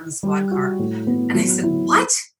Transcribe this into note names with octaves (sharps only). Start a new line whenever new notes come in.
G3
F#4
A2
B3
F#3
E4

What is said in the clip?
in the squad car. And I said, What?